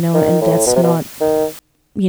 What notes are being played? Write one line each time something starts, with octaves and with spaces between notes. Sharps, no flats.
D#3
A2
B2
C3
B2
D#3